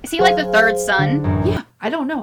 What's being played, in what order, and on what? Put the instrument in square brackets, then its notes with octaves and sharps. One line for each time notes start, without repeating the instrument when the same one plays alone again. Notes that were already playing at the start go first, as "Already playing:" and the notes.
[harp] F#6
[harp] F#3 [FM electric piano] G#4 C5 F5
[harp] D3
A1 F#2